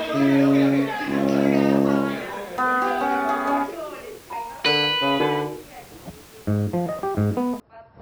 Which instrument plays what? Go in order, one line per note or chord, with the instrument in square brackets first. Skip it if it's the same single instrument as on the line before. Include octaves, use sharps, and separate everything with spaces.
[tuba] C#3
C#2
[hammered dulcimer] B3
G4
C#4
G#4
C#4
[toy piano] A#5 B5
[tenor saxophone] D3 [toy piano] A#4 [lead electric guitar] B4
[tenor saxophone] C#3
[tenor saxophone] D3 [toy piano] D#4 F#4 A#4
[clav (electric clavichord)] G#2
F3
D#5
G4
G#2
B3